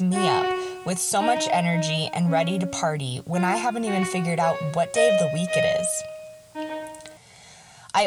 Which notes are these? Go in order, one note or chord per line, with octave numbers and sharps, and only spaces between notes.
F#4
D#4
D#4
C#4
F4
F#4
C#5
D#5
D#5
D#4